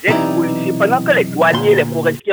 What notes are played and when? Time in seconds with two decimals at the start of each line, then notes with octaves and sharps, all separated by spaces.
0.08 B1 C3 E3 D#4 E4 D5
1.52 D2 A#2 C6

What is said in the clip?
ex-policiers, pendant que les douaniers, les forestiers